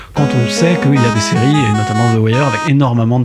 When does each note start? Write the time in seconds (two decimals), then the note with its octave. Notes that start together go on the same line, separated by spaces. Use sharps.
0.16 G#3 B3 C#4
0.36 G#3
0.56 A#3
0.76 G#3 B3
0.96 G#3 D#4
1.15 E4
1.34 G#3 F#4
1.53 G#4
1.73 F#4
1.94 F#4
2.33 D#4